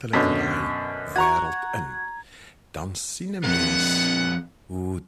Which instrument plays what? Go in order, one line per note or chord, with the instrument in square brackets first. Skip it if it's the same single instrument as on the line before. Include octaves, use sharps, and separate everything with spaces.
[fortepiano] F#2 B2 D3
[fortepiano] F#4 C#6 [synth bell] A#5 G#6
[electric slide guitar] F3 C4 A#4 [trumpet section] B3 F#5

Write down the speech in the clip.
hulle in daai wêreld in, dan sien 'n mens hoe